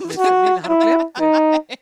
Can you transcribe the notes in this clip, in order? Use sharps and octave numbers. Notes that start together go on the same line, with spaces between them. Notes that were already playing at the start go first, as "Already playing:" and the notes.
F#4
E4
D#4